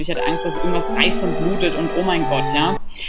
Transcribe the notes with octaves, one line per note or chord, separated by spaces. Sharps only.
G4 B4 G#5 A5 G6 G#6
A4 C5 E5 A5 B5
A3 A#3 G#4 B4 D#5 E5 G#5
E3 G#3 B3 D4 A#4
F#3 G#3 E4
C#3 A4 G5 A5 A#6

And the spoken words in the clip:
Ich hatte Angst, dass irgendwas reißt und blutet und oh mein Gott, ja.